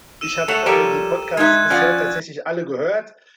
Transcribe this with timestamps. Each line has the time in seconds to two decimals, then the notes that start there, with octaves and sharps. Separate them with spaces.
0.21 E6 D#7 E7
0.48 A3 A4 C#5 F#5
0.66 F3 G3 G4 A4 A#4 C#5
1.37 G#3 D#4 E5 F#6 G#6
1.70 F3 C#4 D5 F#5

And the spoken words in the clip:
Ich habe äh, die Podcasts bisher tatsächlich alle gehört.